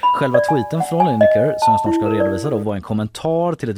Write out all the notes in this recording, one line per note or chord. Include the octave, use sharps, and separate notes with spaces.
B5
D5
G#5
F#5
G#5
D#5
A5
E4
A#4
D5
A4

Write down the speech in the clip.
Själva tweeten från Lineker som jag snart ska redovisa då var en kommentar till ett